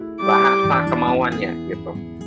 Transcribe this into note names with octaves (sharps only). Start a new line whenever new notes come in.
G3 D6
D4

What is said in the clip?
bahasa kemauannya gitu